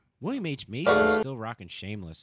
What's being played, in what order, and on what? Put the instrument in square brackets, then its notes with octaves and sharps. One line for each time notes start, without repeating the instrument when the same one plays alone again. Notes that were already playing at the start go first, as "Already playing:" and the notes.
[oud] D#2 G#4 [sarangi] A3 [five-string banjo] F#4 B4 D5 [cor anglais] F5